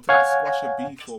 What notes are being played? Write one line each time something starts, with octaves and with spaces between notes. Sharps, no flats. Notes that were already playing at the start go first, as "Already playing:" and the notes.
C#5 F5 F#5 G#5 G#6